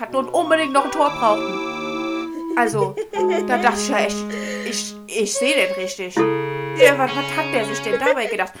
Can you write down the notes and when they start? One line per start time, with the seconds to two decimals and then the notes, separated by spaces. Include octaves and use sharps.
0.05 B2
0.41 C#6
0.76 G4 B4
1.04 D#2 E4 D6 E6
2.72 C#3
3.16 G#3 F#4 C5 A5
5.34 C#5
6.17 C#3 E4 A4
7.09 C#3 C#4